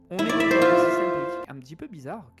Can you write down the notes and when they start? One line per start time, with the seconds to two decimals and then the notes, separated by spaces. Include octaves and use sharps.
0.19 E4
0.29 D5
0.40 E5
0.51 C5
0.62 F4